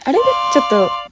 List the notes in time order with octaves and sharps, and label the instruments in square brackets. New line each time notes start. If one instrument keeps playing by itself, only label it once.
[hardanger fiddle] D5 F5 [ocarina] C6